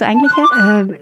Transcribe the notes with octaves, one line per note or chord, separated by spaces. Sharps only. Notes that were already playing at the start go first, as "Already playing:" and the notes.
A5
F#6
C6
D6
F#6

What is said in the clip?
du eigentlich her? Äh,